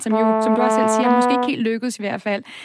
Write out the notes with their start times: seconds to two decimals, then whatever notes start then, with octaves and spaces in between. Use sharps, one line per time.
0.12 A3
0.58 A3
1.04 B3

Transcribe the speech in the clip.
som jo, som du også selv siger, måske ikke helt lykkedes i hvert fald,